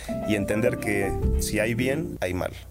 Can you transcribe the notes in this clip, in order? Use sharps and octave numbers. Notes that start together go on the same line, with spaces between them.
D2 C3 G3 E5
E5
D5
C5
D2 C3 E3 D4
F4
F4
G4
C2 C3 E3 A4
A1 G2 F3 C4